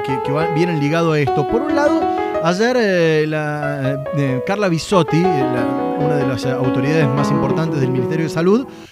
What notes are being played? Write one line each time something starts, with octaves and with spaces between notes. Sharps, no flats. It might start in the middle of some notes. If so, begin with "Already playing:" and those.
Already playing: G#4
A4
B4
G#4
F#4
E4
E4
E4
F#4
G#4
D#5
E5
D#5
C#5
B4
A4
G#4
F#4
D#4
C#4
B3
B3
C#4
B3
C#4
B3
A3
G#3
E3
F#3
E3
F#3
F#3